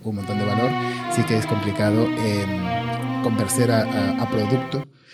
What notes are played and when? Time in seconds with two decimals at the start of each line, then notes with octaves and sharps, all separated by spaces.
0.21 B2 F#4
1.01 C3 D#3 F4
1.42 E4
1.81 B2 D#4
2.61 B2 A#3
3.02 C4
3.42 A#2
3.82 C4
4.22 C3 E3 C4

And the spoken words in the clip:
un montón de valor, sí que es complicado, eh, convertir a, a, a producto